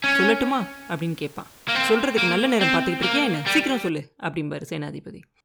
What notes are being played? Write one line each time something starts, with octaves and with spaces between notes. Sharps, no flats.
C#4
A#3
C4
A#3
C4
A#3
G3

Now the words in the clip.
சொல்லட்டுமா? அப்படின்னு கேட்பான் சொல்றதுக்கு நல்ல நேரம் பார்த்துக்கிட்டு இருக்கியா என்ன? சீக்கிரம் சொல்லு அப்படிம்பாரு சேனாதிபதி.